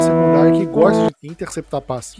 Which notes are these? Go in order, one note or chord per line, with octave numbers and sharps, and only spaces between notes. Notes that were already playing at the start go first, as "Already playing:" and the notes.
Already playing: E3 B3 E4
E3 A3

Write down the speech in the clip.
secundária que gosta de interceptar passe.